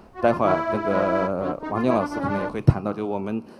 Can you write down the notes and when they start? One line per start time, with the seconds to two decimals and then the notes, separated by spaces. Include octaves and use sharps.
0.15 F#4
0.19 G#2 F4
0.43 D#3 F#3 E4
0.67 A#2
0.91 F3 G#3
1.14 G2
1.38 D3 F#3
1.62 F#2 D#4
1.74 F4
1.86 D3 F3 G#3 E4
1.98 D4
2.10 A2 D4
2.18 C#4
2.26 D4
2.34 F3 G#3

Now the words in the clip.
待会儿那个王健老师可能也会谈到，就我们